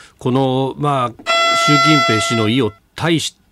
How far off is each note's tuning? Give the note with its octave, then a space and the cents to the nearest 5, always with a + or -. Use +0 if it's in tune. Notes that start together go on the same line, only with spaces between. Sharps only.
E5 +40